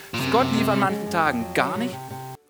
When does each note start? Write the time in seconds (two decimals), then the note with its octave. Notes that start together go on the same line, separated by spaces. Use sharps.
0.14 A#2
0.20 F#2 C3
0.38 F#2
0.55 G#3
0.72 C#3
0.89 G#3
1.06 F#2
1.24 F2
1.40 F#3
1.58 F#3
1.75 C3
1.92 C3
2.11 C3